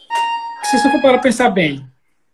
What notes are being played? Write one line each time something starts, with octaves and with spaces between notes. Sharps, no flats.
A#5
G#5